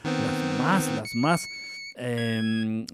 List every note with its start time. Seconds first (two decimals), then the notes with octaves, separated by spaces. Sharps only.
0.04 D#3 B3 C4
1.05 C#7
2.18 G#6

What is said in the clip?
las más, las más em,